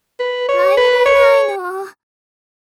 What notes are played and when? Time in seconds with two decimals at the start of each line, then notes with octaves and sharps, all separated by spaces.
0.20 B4
0.48 C#5
0.77 B4
1.06 C#5